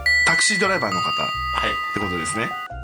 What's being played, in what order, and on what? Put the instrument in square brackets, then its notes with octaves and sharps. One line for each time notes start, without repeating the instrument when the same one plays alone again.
[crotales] B6
D#6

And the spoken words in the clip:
タクシードライバーの方っはいてことですね。